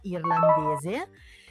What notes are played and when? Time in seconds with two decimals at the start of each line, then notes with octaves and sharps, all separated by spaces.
0.24 C#6
0.31 A5
0.37 E6
0.43 D#5
0.49 B5